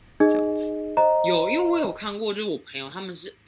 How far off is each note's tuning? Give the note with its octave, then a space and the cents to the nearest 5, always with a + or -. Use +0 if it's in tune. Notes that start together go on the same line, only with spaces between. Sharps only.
D#4 -25 G#4 +0 D#5 +0
C5 +20 D#5 +0 A#5 +0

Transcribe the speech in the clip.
这样子。有，因为我有看过，就是我朋友他们是。